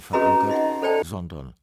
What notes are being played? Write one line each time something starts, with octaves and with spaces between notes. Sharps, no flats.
C#4 F#4 G#4 B4 D#5 A#5
D#4 D#5 E5 F#5
A4 C5 D5 G5 A5